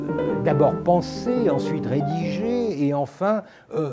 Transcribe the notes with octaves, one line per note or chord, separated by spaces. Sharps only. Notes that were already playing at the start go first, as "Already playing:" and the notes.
Already playing: D3
D#2 A#4
B4
G3 A#4
D#2 A4
D#2
C4
G3
A4
D3 A#4
B4
G3
A#4
G3
G3 F5
F#5
G2 C5
G3